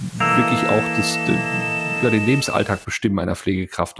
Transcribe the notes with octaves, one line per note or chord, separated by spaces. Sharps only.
E3 A#3 A4 D#5 E6 E7 F7